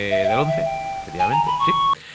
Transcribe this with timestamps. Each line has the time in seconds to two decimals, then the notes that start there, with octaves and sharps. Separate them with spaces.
0.11 E5
0.23 E5
0.29 G5
0.48 E5
0.65 G5
1.19 G#5
1.32 A#5
1.46 B5
1.59 C#6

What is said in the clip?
del 11, efectivamente, sí.